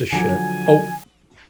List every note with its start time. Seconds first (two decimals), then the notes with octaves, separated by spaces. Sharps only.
0.13 D3 F3 F#3 G#5